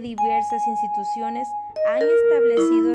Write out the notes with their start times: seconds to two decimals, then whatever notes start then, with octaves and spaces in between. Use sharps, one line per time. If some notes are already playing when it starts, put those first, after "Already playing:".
0.18 G#5
0.50 G#5
1.76 D#5
2.01 A#4
2.57 E4